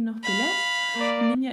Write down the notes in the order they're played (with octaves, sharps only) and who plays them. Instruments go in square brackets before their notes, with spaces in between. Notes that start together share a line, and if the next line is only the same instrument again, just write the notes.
[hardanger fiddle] F5 B5
[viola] A#3 D5